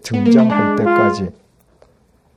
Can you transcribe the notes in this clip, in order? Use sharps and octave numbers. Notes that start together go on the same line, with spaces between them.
B3
A#3
A3
G#3 D4
F4